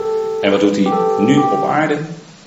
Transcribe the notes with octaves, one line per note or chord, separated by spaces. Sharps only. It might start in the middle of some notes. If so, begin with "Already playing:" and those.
Already playing: G4 A4
B4
G4
A4
G4